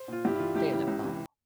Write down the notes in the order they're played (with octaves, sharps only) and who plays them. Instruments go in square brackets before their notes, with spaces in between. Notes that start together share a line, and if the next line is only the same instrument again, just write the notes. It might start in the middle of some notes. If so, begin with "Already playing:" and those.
Already playing: [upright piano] C5
A#2 F4
G2 E4 G4
E4
E3 F4
C#2 E4 G4
C#3 E3
C#2
C3 E3